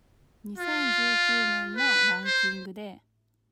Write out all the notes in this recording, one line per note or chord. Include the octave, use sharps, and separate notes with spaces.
F4
B4
C5